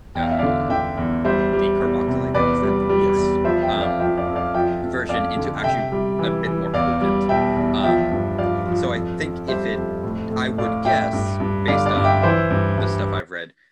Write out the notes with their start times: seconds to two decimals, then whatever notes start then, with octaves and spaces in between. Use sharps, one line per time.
0.15 E2 G5
0.23 F5
0.31 E5
0.38 D3 D5 F5
0.70 D3 E5 G5
0.97 E2
1.25 G3 C5 E5
1.53 G3
1.80 E2
2.08 C3
2.34 E2 B4 D5
2.62 G3
2.89 G3
3.17 E2
3.44 F3 C5 E5
3.63 E5 G5
3.72 F2
3.81 D5 F5
3.99 F3 E5 G5
4.17 D5 F5
4.27 F2
4.35 D5 F5
4.54 F3 E5 G5
4.82 F2
5.09 F2 D5 F5
5.36 D3
5.63 C3 E5 G5
5.92 G3
6.19 E3
6.46 E3
6.73 E2 D5 F5
7.01 G3
7.29 B2 E5 G5
7.56 E2
7.84 F3 E5 G5
8.11 G2
8.38 F3 D5 F5
8.66 F3
8.93 F2
9.21 F2
9.48 G3 C5 E5
9.76 F2
10.03 A2
10.30 A2
10.58 A2 D5 F5
10.85 A2 E5 G5
11.13 G2
11.40 G2
11.68 D3 D5 F5
11.86 D5 F5
11.95 G2
12.04 E5 G5
12.22 E3 C5 E5
12.50 G2
12.78 G2